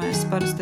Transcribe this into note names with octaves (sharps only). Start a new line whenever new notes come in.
A4
D#2 D#3 F#3 G#4
F#4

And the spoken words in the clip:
mēs parasti